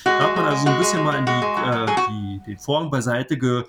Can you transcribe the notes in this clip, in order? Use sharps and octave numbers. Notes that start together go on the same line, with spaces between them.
G#3 F#4
G#3
G#3
G#3
G#3 F#4
G#3
G#3
G#3
G#3 F#4
G#3
F#3
F#3
F#3 G#4
F#4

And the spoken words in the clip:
Da hat man also so ein bisschen mal in die, äh, die den Vorhang beiseite